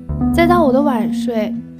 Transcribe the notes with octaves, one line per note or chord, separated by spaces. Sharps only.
D2
B3
D2
A#3